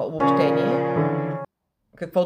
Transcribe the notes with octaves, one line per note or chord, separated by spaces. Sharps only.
A#2 C#3 F3 C#4
D3 E3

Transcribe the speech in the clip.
обобщение. Какво